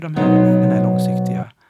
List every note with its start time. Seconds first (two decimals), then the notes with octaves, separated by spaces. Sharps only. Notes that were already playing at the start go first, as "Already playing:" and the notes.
0.16 B2 F#3 B3 D#4 C5